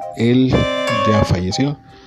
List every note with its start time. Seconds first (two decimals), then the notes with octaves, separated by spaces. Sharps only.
0.52 C4 D5
0.87 C#5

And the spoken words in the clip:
él ya falleció.